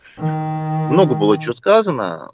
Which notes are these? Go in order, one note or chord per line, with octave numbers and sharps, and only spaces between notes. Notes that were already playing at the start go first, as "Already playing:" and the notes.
D#3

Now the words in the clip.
А, много было чего сказано.